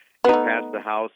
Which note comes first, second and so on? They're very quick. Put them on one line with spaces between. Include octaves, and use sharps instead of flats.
B3 D#4 A3